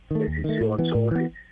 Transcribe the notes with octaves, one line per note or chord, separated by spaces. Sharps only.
D#3 A3
D#2
D#3 A3
A2
E3 B3
A2
E3 B3